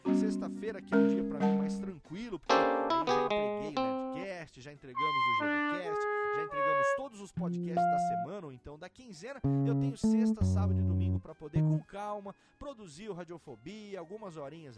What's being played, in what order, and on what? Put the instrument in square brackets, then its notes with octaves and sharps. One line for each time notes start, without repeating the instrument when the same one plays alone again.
[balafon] G3 B3 C#4 F#4
G#3 C#4 A#4
G3 A#4 F#5 A5
[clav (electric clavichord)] A#3 C#4 D4 G4 A4 C5
E4
B3 G4 G#4
G#3
C4
[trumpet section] C6
D4
G#4
C#5
[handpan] F3
F5
[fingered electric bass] C#3
A3
F#2
D#3